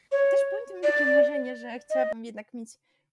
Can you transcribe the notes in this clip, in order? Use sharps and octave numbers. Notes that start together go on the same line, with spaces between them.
C#5
D5
D#5